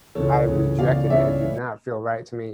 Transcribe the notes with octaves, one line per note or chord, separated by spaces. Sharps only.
C#2 C#3 E3 A4 C#5
C#2 C#3 E3
C#2 C#3 E3 D5 F5
D5
C#2 C#3 E3 C#5 E5
E3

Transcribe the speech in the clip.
I rejected it. It did not feel right to me.